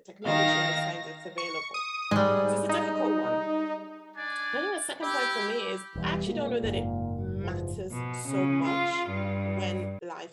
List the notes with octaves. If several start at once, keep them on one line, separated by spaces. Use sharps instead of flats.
D#3 D#4 F5 A#6
C#6
D#6
G#2 G3 G#3
D#4
D4 D5 G#5
E4 G4
E1 E2 E3 G3
A#2 G#3 A#3
F#1 G#2
E2 B2 F3
B2
C#3
F4
G2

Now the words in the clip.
technology and the science that's available. So it's a difficult one. I think the second point for me is I actually don't know that it matters so much when life